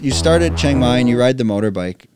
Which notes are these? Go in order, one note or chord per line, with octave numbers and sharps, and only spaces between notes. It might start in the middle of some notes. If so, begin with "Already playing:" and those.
E2
A2 D#3 B3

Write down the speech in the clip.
You start at Chiang Mai and you ride the motorbike.